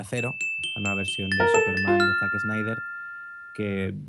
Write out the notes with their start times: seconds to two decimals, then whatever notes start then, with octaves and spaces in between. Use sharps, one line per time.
0.17 E7
0.41 E7
0.64 G7
0.86 E7
1.08 G7
1.32 A6
1.40 A#4
1.54 A4 E7
1.77 A6
1.88 F4
2.00 F6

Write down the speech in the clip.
Acero, la nueva versión de Superman de Zack Snyder, que